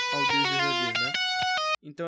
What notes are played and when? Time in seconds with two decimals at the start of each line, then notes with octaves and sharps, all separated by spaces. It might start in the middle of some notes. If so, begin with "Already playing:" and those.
Already playing: B4
0.30 A#4
0.44 F#4
0.59 F4
0.96 F5
1.15 F#5
1.43 F#5
1.58 D#5